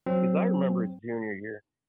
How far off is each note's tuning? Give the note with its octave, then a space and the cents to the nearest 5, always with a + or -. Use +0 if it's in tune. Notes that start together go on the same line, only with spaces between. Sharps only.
F#3 +0 C4 +0